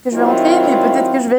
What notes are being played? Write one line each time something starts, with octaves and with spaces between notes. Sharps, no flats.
D#3 F#3 C4 E4 F4